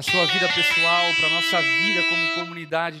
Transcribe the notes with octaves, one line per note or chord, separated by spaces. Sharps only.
G4
F#4
D4
E4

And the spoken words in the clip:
a sua vida pessoal, para a nossa vida como comunidade